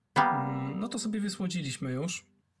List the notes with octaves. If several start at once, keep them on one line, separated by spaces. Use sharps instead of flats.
G3 A#3 B3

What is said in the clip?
Mm, No to sobie wysłodziliśmy już.